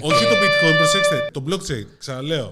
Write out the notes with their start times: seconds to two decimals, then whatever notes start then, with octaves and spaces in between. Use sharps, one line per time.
0.11 D5